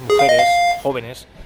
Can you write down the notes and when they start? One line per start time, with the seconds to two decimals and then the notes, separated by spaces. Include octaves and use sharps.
0.10 G#4
0.19 F5
0.29 D#5
0.38 F5